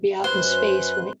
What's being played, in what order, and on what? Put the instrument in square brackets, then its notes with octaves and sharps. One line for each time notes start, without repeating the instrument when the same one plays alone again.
[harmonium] F#2 B4 [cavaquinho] C5 [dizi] F#6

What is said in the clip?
be out in space when it